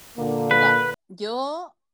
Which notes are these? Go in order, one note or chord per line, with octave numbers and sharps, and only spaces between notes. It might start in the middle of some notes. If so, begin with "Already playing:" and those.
A#2 D3 A#3
B4